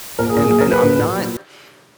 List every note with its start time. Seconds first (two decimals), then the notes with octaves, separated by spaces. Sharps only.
0.19 A#2 A#4
0.29 G#4
0.35 A#2
0.40 G#4
0.50 F#3 G#4
0.61 A#4
0.67 F#3 B4
0.82 A#2 B4
0.98 A#2
1.13 F#3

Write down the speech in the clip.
And, and I'm not,